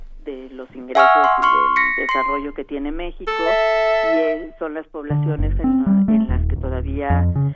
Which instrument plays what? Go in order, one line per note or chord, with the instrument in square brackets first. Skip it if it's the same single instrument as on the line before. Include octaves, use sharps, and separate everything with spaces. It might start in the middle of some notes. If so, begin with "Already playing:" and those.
[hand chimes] E5 F#5 G#5 C#6 E6 F6
C6
C6 C#6 F6
A#6 B6 C#7
C6 C7
[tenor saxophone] A4
[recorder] E5
[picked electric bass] D3
F#1
C4
G3
A3
D#1
D1
F2
C#3